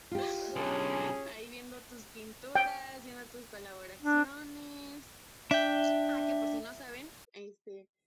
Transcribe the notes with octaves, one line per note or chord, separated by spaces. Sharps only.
F4 G4
B1 D3 C#4 G#4
G5
D4
D4 E5 G5